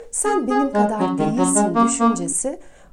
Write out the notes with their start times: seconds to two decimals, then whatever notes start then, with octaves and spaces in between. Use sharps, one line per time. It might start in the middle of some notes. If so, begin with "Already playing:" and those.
Already playing: A#4
0.25 C#4 G#4
0.50 G#4
0.62 C#5
0.74 G#3
1.00 F#3 C#4
1.19 D#3
1.37 F#3 C#4
1.55 G#3
1.75 A#3 C#4
2.00 A#3
2.12 C#4